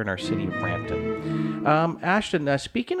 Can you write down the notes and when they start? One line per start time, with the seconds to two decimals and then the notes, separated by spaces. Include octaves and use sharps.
0.17 F#2 D#3 F#3 B3 E4 C5
0.50 A2 E3 B3 D#4 D#5
0.84 E2 B2 A3 E4 A4
1.18 D#3 A3 E4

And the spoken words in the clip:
in our city of Brampton. Um, Ashton, uh, speaking